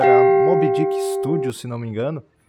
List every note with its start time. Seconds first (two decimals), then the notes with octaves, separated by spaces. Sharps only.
0.01 G4 F5 G5